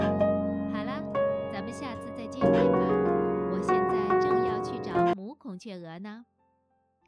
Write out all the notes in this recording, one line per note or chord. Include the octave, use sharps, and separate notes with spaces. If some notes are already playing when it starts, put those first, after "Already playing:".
Already playing: F#1 F#2 C#3 G#3 D#5
D#5
C#5
D#2 C#3 F#3 A#3 C#5
B4
F#4
G#4
F4
F#4
F#4
F#4
F#4
F3 F4